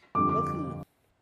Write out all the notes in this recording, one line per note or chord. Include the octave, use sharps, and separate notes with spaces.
F2 D3 G3 D6
D6